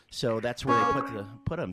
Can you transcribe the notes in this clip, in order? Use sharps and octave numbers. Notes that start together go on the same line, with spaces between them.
C#4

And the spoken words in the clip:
So that's where they Look, put the put them.